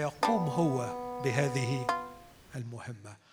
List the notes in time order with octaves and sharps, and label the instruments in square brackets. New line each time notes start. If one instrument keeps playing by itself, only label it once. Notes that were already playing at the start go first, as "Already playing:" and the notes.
[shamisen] G3 D4 [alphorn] B3
[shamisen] F4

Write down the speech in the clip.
يقوم هو بهذه المهمة.